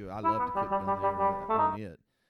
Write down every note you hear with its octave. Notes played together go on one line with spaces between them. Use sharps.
E4
B3
G3
G3
G3
G3
G3
A3
D#4